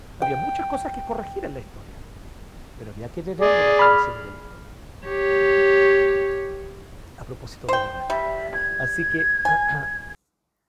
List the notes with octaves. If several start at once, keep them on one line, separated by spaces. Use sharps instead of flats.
G5
G#4 D5
B5 F6
G4 C#5
C5 G5
G3 E5
G#6
G#5